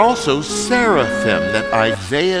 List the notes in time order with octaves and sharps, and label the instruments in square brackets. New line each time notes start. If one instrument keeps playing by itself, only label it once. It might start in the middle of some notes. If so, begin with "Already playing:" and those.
Already playing: [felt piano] D#2 [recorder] A#4
[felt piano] G#3
[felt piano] C#2 [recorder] G#4
[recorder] F#4
[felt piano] B2 [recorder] D#4
[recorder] C#5
[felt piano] C#2
G#3
C#4